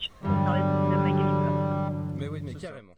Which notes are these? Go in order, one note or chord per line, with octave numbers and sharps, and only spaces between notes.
E2 G2 D3 F#3 G3